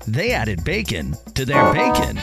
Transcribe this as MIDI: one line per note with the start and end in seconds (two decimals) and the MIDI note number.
1.53 1.71 39
1.53 1.71 45
1.53 1.71 53
1.53 1.71 56
1.53 1.71 62
1.53 1.71 85
1.76 2.03 59
1.76 2.03 63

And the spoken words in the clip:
They added bacon to their bacon.